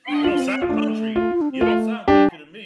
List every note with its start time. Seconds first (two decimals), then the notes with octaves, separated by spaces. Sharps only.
0.09 D4
0.24 F4
0.34 D4
0.39 C4
0.62 F4
0.69 A3 D4
1.16 F4
1.32 F4
1.41 D4
1.52 C4
1.61 A3 F4
2.08 G3 D4 G4